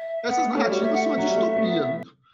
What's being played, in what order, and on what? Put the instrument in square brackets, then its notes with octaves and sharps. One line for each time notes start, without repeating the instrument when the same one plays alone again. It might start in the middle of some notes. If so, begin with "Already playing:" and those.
Already playing: [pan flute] E5
[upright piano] B3 [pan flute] F#5
[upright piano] A3 [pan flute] C#5
[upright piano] G3 [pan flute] F#4
[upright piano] A3 [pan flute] E5
[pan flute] F#5
E5
[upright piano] F#3
G3
A3
A3
B3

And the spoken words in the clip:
Essas narrativas são a distopia.